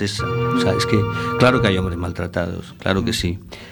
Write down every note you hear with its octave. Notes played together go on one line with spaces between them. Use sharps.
E2 B2 A#4 D6 F6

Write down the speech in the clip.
esa. O sea, es que, claro que hay hombres maltratados, claro que sí,